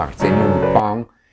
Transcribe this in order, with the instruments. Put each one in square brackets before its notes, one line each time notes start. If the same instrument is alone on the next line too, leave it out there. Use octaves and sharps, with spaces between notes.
[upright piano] F#2 C#3 F#3 [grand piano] C#5
[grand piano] D5
A4 C#5
B4 D5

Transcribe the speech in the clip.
Arsenio Lupin